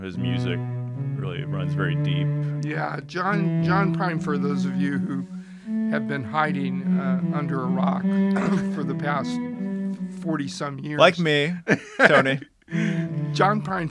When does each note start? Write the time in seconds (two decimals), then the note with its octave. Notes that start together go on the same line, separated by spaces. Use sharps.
0.16 B2
0.95 C#3
1.34 D3
3.30 E3
4.08 F#3
5.65 A3
6.44 F#3
6.83 F#3
7.22 E3
7.61 F#3
8.00 G3
8.79 E3
9.18 B3
9.57 G3
9.96 F#3
12.71 E3
13.10 D3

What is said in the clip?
his music really runs very deep. Yeah, John John Prine. For those of you who have been hiding uh, under a rock for the past forty some years, Like me, Tony. John Prine